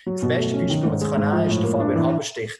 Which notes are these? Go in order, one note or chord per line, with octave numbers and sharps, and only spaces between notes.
F#3
B2
A3
C#4
D#3
G#2
G#3
G#2
F3
A2
A#3
D4
E3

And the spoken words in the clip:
Das beste Beispiel, das ich nehmen kann, ist der Fabian Haberstich.